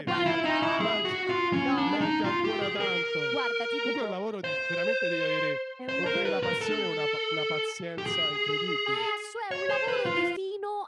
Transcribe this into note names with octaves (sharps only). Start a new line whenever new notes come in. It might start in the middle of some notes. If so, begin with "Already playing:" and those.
F4
E4
D#4
E4
G#4
F#4
F4
C#4
D4
D#4
F4
G4
G#4
A#4
C5
C5
A#4
B4
A#4
A4
G4
G#4
C#5
C5
B4
F4